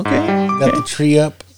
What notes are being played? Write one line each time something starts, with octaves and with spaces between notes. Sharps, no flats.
G#2
G3
D6